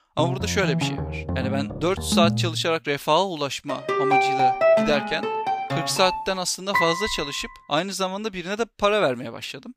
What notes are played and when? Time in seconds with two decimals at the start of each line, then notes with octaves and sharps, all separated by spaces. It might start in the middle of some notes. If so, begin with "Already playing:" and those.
0.18 C3
0.40 F2
0.63 E3
0.81 C#3
0.98 D#2
1.29 F2
1.42 G#2
1.69 D1
1.97 D#2
2.12 G#3
2.23 A#2
3.69 D#5
3.89 G4
4.11 G5
4.39 G5
4.61 E5
4.77 A3
4.93 G#3
5.23 A4
5.46 G5
5.70 C#3
5.96 A5
6.74 B5 C6 B6